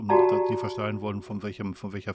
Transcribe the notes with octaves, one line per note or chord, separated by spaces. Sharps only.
F#4 G4 D5 A5 A#5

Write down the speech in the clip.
um die verstehen wollen, von welchem, von welcher